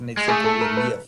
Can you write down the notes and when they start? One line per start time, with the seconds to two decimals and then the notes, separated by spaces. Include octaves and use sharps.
0.17 G#3
0.28 A3 G#4
0.44 A4
0.61 A#4
0.77 B4